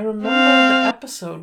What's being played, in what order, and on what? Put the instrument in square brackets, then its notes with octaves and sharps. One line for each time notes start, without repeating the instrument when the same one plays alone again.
[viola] C4 F5